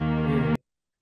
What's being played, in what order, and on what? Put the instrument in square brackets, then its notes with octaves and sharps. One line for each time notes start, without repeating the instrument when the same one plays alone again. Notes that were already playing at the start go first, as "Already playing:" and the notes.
Already playing: [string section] D#2 D#3 A#3